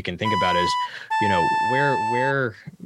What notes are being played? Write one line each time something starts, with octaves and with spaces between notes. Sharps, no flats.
B5
A5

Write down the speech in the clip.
can think about is, you know, where where